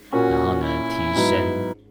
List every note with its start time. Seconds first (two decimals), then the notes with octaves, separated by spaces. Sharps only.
0.12 A#2 A#3 C#4 F#4
0.64 E4
1.16 G#2 F#3 B3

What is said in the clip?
然后呢提升，